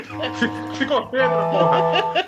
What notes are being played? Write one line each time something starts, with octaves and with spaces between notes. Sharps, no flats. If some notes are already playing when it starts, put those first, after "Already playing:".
G#2
E3 E5 A5 D6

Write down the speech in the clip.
Se, se concentra, porra.